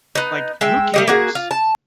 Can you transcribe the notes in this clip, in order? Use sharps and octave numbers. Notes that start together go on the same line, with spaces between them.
B3 D#4
G#3 E5 G5
G3 G4 D#5
A#3 F#4 G#4
F4
A5